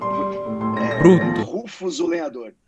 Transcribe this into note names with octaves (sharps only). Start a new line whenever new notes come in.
G3 C6
G3
G3
A2
A2 C6
A2 A#6
A2 A#6
A2 A6
F3 A#6